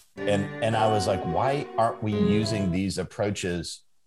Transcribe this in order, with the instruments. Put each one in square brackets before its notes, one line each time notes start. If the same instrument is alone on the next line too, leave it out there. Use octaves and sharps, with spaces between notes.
[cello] D3 D4 [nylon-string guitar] G3
[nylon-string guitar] A#3 F#5 [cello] C4 F#4
[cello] E2 C3 [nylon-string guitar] G#3
[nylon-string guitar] E4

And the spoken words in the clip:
And and I was like, why aren't we using these approaches